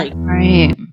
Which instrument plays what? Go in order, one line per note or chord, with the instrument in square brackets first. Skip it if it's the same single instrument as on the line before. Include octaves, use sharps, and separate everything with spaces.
[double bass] E2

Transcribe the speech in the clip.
like Right.